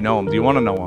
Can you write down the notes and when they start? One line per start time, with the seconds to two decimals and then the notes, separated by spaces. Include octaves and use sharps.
0.09 G4
0.27 D#3 A#4
0.40 A4
0.54 A#4